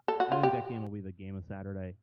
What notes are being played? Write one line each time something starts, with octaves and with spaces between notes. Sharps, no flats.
A4
F#4
F4
G4